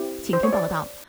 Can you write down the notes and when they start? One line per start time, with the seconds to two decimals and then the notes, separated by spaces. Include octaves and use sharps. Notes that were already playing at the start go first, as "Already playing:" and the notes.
Already playing: C4 E4 G4
0.33 C5
0.43 C#5
0.53 D5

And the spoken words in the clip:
请听报道：